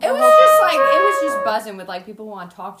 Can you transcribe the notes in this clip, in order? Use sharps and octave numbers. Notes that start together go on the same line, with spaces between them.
D#5
C#5